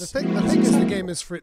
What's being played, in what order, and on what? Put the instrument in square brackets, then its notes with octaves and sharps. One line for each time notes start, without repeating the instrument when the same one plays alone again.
[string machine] F3 G#3 A#3 C4 E4 F#4